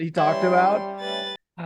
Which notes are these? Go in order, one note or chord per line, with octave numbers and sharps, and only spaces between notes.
E3 G3 C#4 E4 C6
A3 C#4 B4 A6